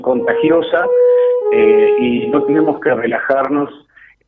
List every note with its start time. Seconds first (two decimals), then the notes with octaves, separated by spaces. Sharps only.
0.15 A#4
0.78 B4
1.42 G#4
2.17 G#4